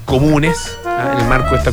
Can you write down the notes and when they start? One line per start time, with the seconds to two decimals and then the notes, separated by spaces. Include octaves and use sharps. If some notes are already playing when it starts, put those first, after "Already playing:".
0.45 A#4
0.57 F#6
0.85 F4
1.03 C#4
1.26 D#5
1.44 E5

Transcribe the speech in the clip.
comunes ¿ah? en el marco de esta